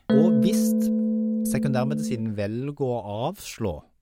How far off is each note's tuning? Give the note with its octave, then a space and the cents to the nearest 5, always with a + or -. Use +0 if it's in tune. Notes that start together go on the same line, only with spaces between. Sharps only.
A3 +0 B4 +35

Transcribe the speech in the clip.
Og hvis sekundærmedisinen velger å avslå